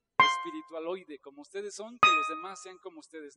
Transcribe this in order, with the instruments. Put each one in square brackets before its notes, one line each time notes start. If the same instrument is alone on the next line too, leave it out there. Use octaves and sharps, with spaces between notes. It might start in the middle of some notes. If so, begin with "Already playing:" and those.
[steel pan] C6
D#6